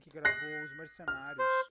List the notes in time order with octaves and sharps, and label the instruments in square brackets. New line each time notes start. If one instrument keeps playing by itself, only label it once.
[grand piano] F#6 A#6 C7
F6
[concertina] C5